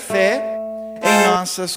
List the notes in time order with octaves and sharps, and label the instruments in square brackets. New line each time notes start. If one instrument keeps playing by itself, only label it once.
[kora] A3
[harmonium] G#3 [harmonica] F4 A4 C5